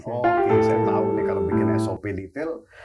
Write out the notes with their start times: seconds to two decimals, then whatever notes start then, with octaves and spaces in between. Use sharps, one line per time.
0.24 F4
0.37 G4
0.49 A2 A4
0.83 G3
1.17 G3
1.52 A2